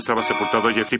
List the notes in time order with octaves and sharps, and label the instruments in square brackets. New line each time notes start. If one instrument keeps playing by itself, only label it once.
[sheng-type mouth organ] D#4 [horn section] F#4 G#5 [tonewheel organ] C#6 D6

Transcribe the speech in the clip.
estaba sepultado Jeffrey